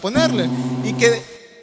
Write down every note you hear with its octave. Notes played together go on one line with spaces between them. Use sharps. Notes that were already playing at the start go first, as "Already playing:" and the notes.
C3 B3 C4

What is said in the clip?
ponerle y que